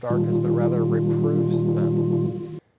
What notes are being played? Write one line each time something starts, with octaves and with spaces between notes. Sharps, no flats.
A#2 D#3 G3 F4